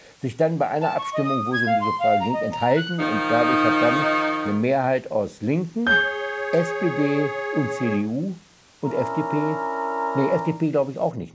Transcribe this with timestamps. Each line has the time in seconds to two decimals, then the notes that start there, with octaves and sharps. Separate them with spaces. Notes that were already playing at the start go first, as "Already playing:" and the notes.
0.81 A5
0.98 C#6
1.13 D#5
1.25 D#6
1.52 G#6
1.66 F5
1.81 C6
1.99 F5
2.20 A#5
2.33 D#5
2.51 A#5
2.76 F#6
2.99 D#3 F3 D#4
5.87 G#4 C#5 G6
8.85 C#4 D4 E4 A#4 A#5